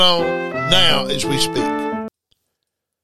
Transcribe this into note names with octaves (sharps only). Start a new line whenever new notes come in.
F3 C4 G4 C5
C3 E5
G3 C4
E3 A4
A3 D4 A4
A3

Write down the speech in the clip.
on now as we speak.